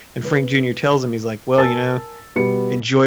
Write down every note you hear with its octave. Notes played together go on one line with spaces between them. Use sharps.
B4
A#4 G#5 A5 E6 A6
B2 G3 B3 C#7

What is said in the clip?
And Frank Jr. tells him, "He's like, well, you know, enjoy